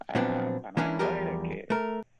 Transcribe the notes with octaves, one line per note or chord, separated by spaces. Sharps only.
A#2 F3 F#3 B3 C4 D4
E3 A#3 C#4 D4 E4
E2 F3 G3 G4 G#4 A#4
A3 A#4